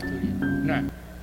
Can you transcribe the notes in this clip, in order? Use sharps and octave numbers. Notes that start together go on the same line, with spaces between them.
F#2 A6
G1
C#3 G6
C#3